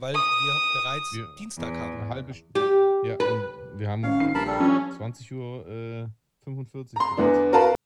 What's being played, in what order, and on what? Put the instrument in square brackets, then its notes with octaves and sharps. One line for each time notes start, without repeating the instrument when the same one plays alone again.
[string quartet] D#6
E2
[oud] G4
B4
[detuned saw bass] G#1 [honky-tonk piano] C#4 [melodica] F5
[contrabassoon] D#3 [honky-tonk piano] C7
[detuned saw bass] A#1 [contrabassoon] G2 [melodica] A#4 A5 B5
[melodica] G3 A4
[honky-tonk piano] F3 [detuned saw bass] C#4
[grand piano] A#5 C6
E2 D3 E3 B3 D4
F#4 A#4 B4 F5 A5 B5